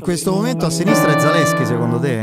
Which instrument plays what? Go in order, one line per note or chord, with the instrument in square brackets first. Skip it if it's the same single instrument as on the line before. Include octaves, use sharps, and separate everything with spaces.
[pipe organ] E3
[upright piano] D3 D#3 C#4 [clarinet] D5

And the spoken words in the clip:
questo momento a sinistra è Zaleschi secondo te?